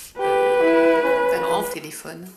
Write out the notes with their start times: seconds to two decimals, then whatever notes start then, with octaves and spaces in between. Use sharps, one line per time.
0.20 G4 B4
0.63 E4
1.05 C#4